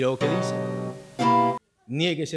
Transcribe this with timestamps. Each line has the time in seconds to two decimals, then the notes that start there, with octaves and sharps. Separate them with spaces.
0.21 G#2 B2 D3 F#3 G4 D#5
1.19 B2 A#3 C4 E4 G4 F5